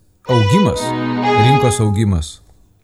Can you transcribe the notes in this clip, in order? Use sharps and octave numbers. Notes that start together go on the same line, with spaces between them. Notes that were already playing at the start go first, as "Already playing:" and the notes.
B4
B2 G#3 B3 D#4
G#4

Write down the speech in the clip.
augimas, rinkos augimas,